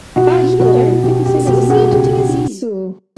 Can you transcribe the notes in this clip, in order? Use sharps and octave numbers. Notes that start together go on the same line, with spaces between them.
B2 F#4
B2 F#4
B2 G4
G4
B2 G4
F#4 G#4
C#2 G4
G4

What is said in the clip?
Era Ah, healer, healer. era uma Sim, feiticeirazinha. sim, tu tinhas Sim, isso.